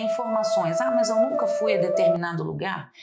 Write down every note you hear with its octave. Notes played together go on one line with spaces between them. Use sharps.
E5
E5
E5
D5
C5
D5
E5